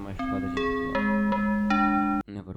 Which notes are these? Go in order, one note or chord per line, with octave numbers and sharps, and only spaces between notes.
C4
G#4
G#3
G#3
D4